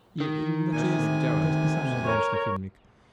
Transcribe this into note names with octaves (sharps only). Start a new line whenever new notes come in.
D#3
D2 C3 G#5
A#4 C#5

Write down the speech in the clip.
Je, znaczy jeszcze jest, nie widziałem, To jest pisany przyznam odręcznie filmik.